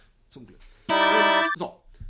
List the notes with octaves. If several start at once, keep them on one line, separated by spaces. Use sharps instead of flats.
G3 D#4 E4 D6 G6 A6